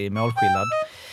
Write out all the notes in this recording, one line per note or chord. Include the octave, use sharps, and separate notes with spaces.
C#6
G5
E6
D#5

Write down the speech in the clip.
i målskillnad.